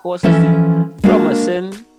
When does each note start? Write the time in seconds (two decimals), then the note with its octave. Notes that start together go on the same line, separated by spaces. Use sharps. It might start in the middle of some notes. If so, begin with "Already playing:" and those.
0.23 E3 F3 C#4 A4 E5
1.04 G#3 A#3 D4 F#4 A#4 F5